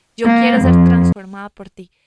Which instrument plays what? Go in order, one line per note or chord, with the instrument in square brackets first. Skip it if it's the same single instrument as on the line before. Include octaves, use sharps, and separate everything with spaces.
[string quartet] A#3
F2